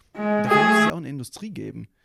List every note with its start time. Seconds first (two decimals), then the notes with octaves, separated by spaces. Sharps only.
0.16 G#3
0.48 A3 G#4